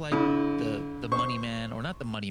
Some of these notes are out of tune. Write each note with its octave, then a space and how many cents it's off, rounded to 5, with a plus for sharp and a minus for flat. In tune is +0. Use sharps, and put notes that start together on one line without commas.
D3 -40 E4 -25
C5 +0 C#6 +0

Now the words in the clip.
like the the money man or not the money